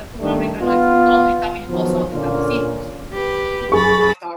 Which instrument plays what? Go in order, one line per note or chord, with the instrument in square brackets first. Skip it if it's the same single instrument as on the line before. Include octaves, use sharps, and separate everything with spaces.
[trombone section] D#3 G3 A3 D4
B3 F4
D#3 F3 F#3 B3
A#2 D3 A#3 C#4 F4
[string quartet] G4 B4
[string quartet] F#2 B5 A6 [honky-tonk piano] G#4 C#6